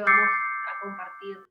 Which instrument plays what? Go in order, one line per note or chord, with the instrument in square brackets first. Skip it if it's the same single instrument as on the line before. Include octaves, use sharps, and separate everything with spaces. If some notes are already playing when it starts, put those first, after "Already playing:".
[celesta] D6 E6 G6 A6 C7 C#7